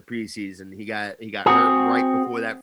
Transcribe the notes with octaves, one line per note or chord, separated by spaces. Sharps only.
C4 F#4 G#4